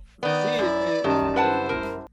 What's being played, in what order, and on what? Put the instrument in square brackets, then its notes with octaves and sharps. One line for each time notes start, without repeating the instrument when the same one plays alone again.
[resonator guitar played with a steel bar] D#3 B3 [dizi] D5
[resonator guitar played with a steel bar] F#2 [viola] E4
[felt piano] F#2 G3 [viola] D#3 A5 [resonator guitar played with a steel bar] F#3
[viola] E4 C5 [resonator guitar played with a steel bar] B4 F#5 A5
[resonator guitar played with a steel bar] A#4